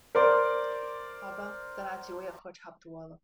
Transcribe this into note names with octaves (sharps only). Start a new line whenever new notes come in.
A#4 C5 D5 C6